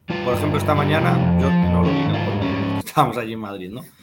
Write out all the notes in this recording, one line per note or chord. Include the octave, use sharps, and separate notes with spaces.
G3 F4
G2
G2
G3
C3
F2
F3
F2
D#3 C#4
G#2
F4
G3
C#4
G#2